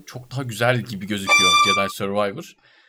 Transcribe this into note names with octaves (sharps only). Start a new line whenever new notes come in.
D6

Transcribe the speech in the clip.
çok daha güzel gibi gözüküyor. Jedi Survivor.